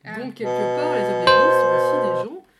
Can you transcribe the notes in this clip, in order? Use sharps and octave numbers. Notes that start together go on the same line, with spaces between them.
B2
C5